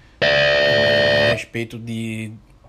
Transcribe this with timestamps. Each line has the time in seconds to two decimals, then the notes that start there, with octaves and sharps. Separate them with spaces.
0.23 D5 E5